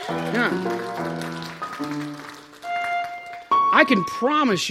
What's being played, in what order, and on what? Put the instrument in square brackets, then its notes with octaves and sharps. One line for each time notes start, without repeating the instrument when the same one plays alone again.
[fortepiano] E2
F#3
A#2
E2
D#6
D3
[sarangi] F5
[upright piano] C#6